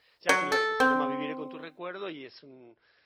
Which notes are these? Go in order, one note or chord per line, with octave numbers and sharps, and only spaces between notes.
F#3
A4
C4